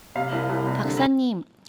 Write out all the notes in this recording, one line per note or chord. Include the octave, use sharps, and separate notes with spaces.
C3 F5
C2
C2
C3
D3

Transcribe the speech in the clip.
박사님,